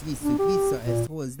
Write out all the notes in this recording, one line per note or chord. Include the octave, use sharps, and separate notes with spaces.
D4
G4
A#2